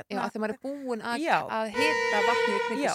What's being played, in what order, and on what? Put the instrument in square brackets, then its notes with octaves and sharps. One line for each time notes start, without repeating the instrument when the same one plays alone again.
[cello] A#4 B4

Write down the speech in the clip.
hérna, þegar maður er búin að, Já. að hita vatnið í kringu Já,